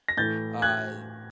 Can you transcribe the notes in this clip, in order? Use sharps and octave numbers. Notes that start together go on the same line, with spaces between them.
A#6
A2 E3 A3 G6 A6
F#6 G#6